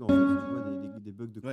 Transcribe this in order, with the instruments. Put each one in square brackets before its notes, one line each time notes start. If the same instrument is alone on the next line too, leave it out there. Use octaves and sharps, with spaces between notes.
[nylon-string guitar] C#4